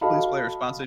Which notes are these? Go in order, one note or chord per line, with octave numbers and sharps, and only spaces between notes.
F#4 A4 D#5 F5 A5 B5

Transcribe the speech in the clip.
Please play responsibly.